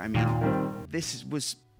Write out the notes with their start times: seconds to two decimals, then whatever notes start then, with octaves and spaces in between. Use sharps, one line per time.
0.15 D#2 A#2
0.41 D#3 G3 C4